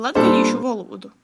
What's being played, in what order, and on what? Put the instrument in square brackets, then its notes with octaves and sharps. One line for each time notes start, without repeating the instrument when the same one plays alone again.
[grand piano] A#2 G3 D4 A4 C5